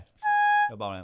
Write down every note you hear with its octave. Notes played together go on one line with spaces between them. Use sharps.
G#5